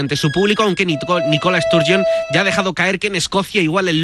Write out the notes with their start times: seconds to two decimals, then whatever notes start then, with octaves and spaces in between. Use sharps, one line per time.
0.11 G#6
0.94 E5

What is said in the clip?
ante su público, aunque Nicola Sturgeon ya ha dejado caer que en Escocia igual el